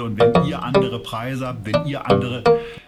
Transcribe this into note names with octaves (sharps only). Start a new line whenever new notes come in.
A#2
F2
G3
D4
G2
A#3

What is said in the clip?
Und wenn ihr andere Preise habt, wenn ihr andere